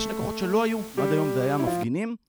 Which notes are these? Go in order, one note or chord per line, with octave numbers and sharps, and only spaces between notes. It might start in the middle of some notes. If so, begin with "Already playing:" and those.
Already playing: A3
G3 G4
E4
F3 F4